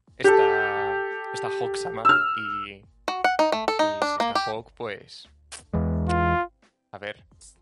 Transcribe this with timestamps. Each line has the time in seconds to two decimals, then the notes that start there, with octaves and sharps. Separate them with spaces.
0.24 G4 A4
2.05 E6 F6
3.08 F#4
3.24 F#5
3.39 D#4
3.52 A3
3.68 A4
3.79 D#4
4.02 D4
4.20 A#3
4.35 G4
5.74 E2 E3 G#3
6.08 F4